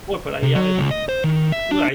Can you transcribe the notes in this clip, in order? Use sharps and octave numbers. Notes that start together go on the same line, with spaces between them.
C3
F#3
C#2
D#5
C5
D#3
E5
D4